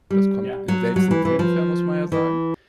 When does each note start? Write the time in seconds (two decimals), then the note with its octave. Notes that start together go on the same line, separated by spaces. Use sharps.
0.10 G3
0.68 F#3
0.96 F#3
1.11 E3
1.25 E3
1.39 F3
2.12 E3